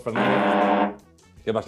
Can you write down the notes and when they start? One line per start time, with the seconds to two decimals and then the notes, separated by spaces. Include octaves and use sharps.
0.17 G2 G#3